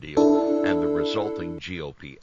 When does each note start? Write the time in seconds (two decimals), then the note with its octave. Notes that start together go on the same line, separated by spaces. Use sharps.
0.17 D4 E4 A4